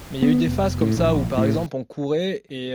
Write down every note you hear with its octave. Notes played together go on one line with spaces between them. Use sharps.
B3
F1
A2
A#1
A2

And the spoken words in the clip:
Mais il y a eu des phases comme ça où, par exemple, on courait et